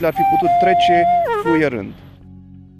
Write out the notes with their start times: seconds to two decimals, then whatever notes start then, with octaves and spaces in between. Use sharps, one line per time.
0.17 G5
0.44 F5
1.26 A#4
1.34 G#4
1.44 A#4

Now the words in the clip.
le-ar fi putut trece fluierând.